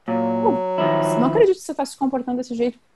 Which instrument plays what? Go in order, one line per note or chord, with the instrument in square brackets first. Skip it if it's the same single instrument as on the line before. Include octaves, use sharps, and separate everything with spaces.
[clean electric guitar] A#2 [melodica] F#3
[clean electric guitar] D#3 F3 E4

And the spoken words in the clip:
pô, não acredito que você está se comportando desse jeito